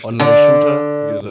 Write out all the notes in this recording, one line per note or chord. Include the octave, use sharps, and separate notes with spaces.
D3